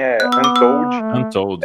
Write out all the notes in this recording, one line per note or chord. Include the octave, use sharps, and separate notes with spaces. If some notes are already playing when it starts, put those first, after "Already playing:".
B3 F#6
E6
D6
E6
A3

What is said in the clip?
é Untold. Untold.